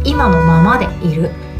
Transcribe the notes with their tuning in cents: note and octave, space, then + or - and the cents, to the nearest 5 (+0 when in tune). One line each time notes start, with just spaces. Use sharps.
B4 -15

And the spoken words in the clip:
今のままでいる。